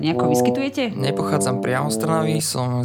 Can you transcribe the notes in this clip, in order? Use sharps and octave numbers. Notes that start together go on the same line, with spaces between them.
B2
G2
A2